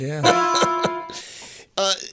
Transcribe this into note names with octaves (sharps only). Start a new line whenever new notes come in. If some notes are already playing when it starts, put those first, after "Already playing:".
E4 F4